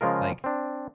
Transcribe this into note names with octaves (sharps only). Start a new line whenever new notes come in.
C#3 F3 G#3 F4 A#4
C4 D4